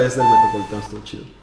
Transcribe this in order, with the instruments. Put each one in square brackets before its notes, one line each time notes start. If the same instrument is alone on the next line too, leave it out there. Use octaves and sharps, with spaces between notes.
[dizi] A5